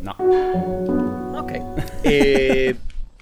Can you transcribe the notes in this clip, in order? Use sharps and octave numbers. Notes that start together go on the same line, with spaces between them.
F#4
F#3
B3